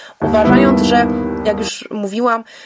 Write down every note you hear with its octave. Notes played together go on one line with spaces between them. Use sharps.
D#2
D#3 G3 B3 E4